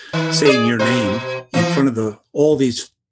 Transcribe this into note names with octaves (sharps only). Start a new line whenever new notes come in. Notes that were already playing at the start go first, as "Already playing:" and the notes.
D#3
G#4 A#4 D5
B2 C5
E3 F3